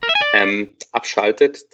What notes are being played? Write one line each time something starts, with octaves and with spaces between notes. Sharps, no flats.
A#4
E5
G#5
D5